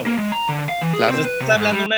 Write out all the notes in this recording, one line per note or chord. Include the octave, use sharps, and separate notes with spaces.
A#3
G#3
A#5
D3
F5
E3
G#4
C4
B4
C3
G#2
G3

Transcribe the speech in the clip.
güey. Claro. estás hablando de una